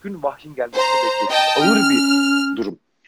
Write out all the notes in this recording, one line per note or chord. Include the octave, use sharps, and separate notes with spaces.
C5 A#5
D#5 G5 A5
C#4 F6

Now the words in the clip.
gün vahyin gelmesini bekliyor. Çok ağır bir durum.